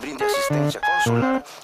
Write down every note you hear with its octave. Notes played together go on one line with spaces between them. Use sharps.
G#4
C#5
D3
G#5
A#2
C4